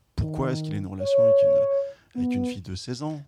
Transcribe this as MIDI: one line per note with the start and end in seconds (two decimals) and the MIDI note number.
0.19 0.82 51
1.01 1.87 73
2.16 2.51 59